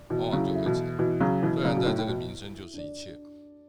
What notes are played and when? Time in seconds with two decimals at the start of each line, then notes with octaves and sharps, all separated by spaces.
0.10 B2 E3
0.33 C#3 F#3
0.65 B2 E3
0.99 B2 E3
1.20 C#3 F#3
1.43 B2 E3
1.65 C#3 F#3
1.77 B2
1.86 A2
1.98 A2
2.08 B2